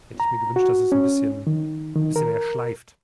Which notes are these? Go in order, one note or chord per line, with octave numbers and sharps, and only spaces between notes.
A#5
F#4
C#4
D#3
D#3
A#4